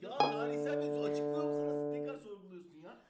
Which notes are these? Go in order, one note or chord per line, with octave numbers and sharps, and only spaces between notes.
D3 G#5